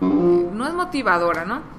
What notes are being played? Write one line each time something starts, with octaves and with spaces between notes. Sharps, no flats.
F#2
G2
F3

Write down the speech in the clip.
no es motivadora, ¿no?